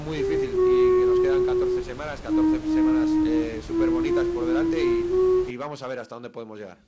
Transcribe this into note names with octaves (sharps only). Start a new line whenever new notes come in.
G4
F#4
D#4
D#4
E4
F4
E4
F4
F#4